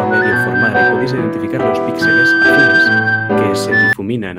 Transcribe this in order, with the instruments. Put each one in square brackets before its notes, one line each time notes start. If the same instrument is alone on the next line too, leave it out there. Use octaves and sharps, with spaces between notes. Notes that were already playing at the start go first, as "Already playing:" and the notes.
Already playing: [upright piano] B2 F#3 B3 F#4
[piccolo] F#6
A6
[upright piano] B2 [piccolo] G6
[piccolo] G6
[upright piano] F#3 B3 F#4 [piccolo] G6
[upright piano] E3
B3 E4 G4
[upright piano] E3 [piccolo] G6
[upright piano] B3 E4 G4
A2
G3 B3 D4
[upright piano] A2 [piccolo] A6